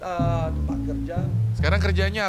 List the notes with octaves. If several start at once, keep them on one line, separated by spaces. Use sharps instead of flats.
G1 A2 D3 C4
D2
A1 C#4
G2 C3 F3
A2
E2 C#3 F3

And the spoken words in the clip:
uh, tempat kerja. Sekarang kerjanya